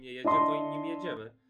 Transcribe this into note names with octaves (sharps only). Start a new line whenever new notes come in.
D4 E4 D#5 C6